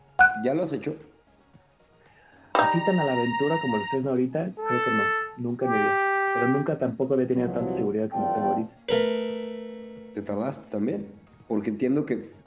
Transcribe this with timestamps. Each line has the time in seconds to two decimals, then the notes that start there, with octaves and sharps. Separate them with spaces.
0.19 F#5 F#6
2.55 G3 D#4 A#5
4.59 A4
5.62 G4
7.36 C2 B2 F3 F#3
8.12 G1 E2 F4 A4 D5 G5
8.89 A3 A#4 B4